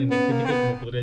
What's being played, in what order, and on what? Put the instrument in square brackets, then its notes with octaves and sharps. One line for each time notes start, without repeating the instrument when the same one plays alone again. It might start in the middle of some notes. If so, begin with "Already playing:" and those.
Already playing: [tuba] C#4
[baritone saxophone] B3
A#3
C4
B3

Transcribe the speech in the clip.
energética como podría